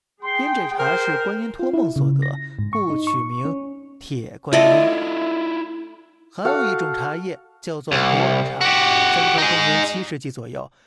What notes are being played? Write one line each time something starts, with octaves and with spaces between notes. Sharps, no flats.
G#4 G5 C6
A#4 C5
F4
E4
C#3
A#6
G#2
C#6
D#4
C#6
C#4
A3 E4 F4 D5 D#5
F#4 A4 F5
C2
F#4 G4
D#4 G#4